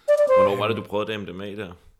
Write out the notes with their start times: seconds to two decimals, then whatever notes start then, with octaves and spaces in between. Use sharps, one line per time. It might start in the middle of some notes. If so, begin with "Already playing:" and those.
0.08 D5
0.18 D5
0.28 C5